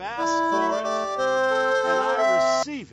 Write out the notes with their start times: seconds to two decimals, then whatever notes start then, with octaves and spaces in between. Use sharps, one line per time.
0.17 E4 D5
0.50 A3 D5
0.60 E5
0.70 D5
0.84 G4 D5
1.17 C4 C5
1.50 A4
1.83 C4
2.17 C4 E5